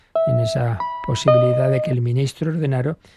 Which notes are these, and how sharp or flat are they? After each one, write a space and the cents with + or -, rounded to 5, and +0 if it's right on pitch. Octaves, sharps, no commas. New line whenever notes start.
E5 -15
B5 -15
D#5 -25